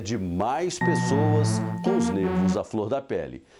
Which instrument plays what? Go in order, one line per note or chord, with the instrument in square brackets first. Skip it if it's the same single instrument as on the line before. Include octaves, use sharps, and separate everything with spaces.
[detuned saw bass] B2 [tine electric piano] F3 A5 A#6
[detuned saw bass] A2
A#3
F#3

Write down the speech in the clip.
de mais pessoas com os nervos à flor da pele.